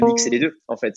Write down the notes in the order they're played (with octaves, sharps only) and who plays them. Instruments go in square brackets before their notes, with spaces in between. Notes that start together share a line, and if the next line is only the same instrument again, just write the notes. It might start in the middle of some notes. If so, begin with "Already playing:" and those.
[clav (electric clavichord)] A#3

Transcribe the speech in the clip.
mixer les deux, en fait.